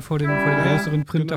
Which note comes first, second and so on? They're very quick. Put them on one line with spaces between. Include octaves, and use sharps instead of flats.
E4 G3 C#4